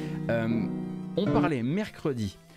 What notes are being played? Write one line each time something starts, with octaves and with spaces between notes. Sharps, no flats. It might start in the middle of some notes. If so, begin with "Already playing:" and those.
Already playing: D#3 F#3 B3 D#4
F#3 B3 D#4
D3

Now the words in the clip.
euh, on parlait mercredi